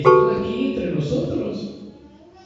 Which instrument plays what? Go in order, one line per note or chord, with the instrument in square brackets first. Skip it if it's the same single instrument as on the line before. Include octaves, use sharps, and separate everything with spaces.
[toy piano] F#4 G4 A4 B4 A5 C#6